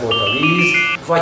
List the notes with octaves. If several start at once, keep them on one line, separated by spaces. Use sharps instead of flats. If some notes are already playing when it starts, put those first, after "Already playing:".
D6 F7 G7
E7 F#7
D6 D#7 F7
D7 E7
F#6 C7 D7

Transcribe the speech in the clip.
volt a víz, vagy